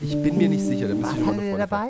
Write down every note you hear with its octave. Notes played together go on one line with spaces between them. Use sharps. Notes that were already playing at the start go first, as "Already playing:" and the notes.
Already playing: D3
D4
G3
D4
D#4
D#4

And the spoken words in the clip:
Ich bin mir nicht sicher. Da müsste Was ich noch mal eine Freundin dabei?